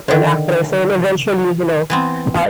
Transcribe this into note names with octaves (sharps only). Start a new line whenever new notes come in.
D3 D#3
E3 B3 C4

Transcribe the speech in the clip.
porn actress, and eventually, you know, uh,